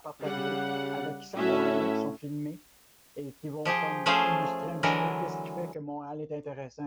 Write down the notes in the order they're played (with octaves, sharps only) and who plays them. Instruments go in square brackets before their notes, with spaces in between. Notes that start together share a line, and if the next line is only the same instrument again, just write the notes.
[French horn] C#3 [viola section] G3 F#5
[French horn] A2 [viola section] C#4 F#4 E5
[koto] F3 G4 G#4
F3 A3 C#4 G#4 C5 F5
D3 E3 F#3 G#3 A#4